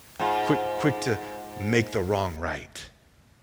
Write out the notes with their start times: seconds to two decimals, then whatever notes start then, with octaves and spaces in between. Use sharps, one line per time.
0.19 G#2 F4